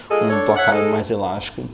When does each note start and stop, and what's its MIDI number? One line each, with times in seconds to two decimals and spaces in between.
0.10 0.28 56
0.10 0.28 65
0.10 0.28 68
0.10 0.28 69
0.10 0.28 75
0.30 0.53 62
0.30 0.53 69
0.30 0.53 73
0.55 0.68 73
0.55 0.68 76
0.55 0.68 78
0.72 0.95 56
0.72 0.95 63
0.72 0.95 68
0.72 0.95 69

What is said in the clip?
um placar mais elástico.